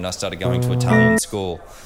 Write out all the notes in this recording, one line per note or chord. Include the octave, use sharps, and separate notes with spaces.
B2
A3 A4 A#6